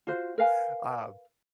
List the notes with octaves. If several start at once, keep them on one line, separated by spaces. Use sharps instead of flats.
F4 F#4 C5
A#4 B4 F5 G#5